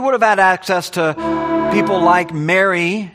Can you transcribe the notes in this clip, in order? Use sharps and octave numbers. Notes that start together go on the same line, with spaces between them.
D2 E4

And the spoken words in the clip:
would have had access to People like Mary,